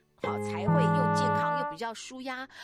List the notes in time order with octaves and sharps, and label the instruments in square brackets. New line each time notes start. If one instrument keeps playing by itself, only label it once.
[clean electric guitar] G#2 G#4 C5
[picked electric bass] E3 [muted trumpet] D4